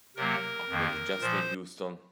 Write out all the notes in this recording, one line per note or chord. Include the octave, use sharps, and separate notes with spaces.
C3 F#3 A#3 A#4
F2 D#3 A#3
A#2 F3 C5